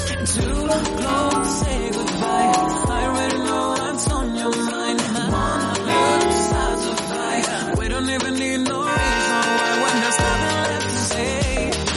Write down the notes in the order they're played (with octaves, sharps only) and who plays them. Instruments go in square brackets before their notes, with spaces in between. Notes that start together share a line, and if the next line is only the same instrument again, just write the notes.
[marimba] D#4 D#5 A5
[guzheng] F#3 C#4
[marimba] A5 E6
[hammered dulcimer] C#3 E4
F#4 A4 F#5
E4 C5 C#5 B5
F#3
D#4
G#5
[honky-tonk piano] A#4
[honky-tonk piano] G#2 [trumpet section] D#4 E4 C#5
[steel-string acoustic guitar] E4 F4 G#4
[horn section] A4 C5 D5 F#5 A#5